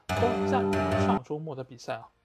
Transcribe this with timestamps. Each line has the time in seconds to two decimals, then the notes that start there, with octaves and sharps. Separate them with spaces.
0.09 F#2
0.17 G2
0.73 F#2
0.92 G2